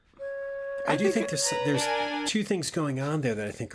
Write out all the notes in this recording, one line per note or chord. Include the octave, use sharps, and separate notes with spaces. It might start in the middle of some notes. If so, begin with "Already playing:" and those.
C#5
B4 A#5
D4 A#4 G#5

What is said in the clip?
I, I do think, think there's there's two things going on there that I think